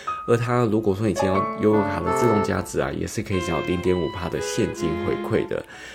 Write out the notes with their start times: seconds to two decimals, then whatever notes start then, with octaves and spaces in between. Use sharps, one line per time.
0.07 D#6
1.16 C#5 D5 G#5
1.34 A3 C#6
1.72 C#3 D4
2.06 C3 A4
3.32 F4 C5
3.87 B5
4.35 G#4 B4
4.76 G#3 F4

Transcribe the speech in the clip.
而它如果说你今天要优卡的自动加值啊，也是可以享有零点五帕的现金回馈的。